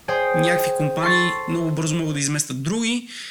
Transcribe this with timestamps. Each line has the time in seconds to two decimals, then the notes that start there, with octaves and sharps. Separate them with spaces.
0.08 G#4 C5 G5 D#6
1.02 A4 C6 C#6 A6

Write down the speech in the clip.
някакви компании много бързо могат да изместят други